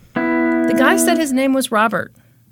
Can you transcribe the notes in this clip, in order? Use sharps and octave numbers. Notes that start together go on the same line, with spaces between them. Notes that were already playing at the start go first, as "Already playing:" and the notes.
B3 E4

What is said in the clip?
The guy said his name was Robert.